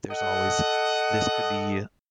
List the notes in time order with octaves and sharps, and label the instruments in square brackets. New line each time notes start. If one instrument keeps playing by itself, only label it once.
[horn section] A4 D#5 F#5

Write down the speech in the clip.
There's always this could be